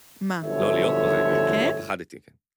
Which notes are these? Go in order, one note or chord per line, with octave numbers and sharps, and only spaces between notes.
G1 F#2 A2 F3 C#5 E5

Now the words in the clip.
מה? לא, להיות פה זה, כן? נורא פחדתי, כן.